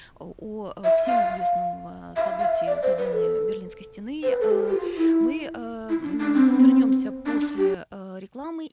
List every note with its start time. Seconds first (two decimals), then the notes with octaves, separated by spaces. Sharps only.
0.84 E5
1.07 F5
2.16 E5
2.22 F5
2.39 F5
2.45 E5
2.67 D5
2.83 C5
2.98 B4
3.12 A4
4.23 C5
4.28 B4
4.40 A4
4.51 G4
4.68 G4
4.74 F4
4.97 E4
5.89 E4
6.04 D4
6.20 D4
6.35 C4
6.48 B3
6.60 C4
7.26 D4
7.57 G4